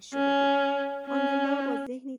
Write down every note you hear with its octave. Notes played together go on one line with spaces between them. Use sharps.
C#4
C#4